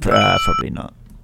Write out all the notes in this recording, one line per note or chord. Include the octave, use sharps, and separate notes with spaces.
E6 D7 F#7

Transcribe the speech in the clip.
that Uh, probably not.